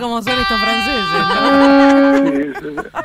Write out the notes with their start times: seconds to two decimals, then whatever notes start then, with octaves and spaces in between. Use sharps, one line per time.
0.28 G4
1.40 C#4